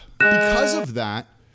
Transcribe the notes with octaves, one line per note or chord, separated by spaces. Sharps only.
G#3 F#6 A#6 E7